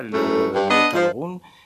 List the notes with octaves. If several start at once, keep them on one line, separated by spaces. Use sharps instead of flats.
F#2 A2 A3
G2
B3 D4 D#5
F3